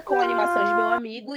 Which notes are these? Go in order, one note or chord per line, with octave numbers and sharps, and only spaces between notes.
G4
F4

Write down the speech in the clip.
com a animação de meu amigo